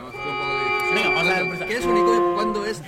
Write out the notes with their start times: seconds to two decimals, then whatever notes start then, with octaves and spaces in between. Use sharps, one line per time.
0.17 F#4 G#4 D7
1.79 F3 F4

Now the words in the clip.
Vamos a hacer un poco de difusión. Venga, vamos a empezar. ¿Qué es Unicomio? ¿Cuándo es?